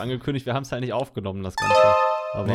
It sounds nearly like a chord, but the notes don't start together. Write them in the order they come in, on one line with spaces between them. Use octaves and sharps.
A5 D#6 E6 C5 D#5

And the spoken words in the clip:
angekündigt, wir haben es ja nicht aufgenommen, das Ganze. Aber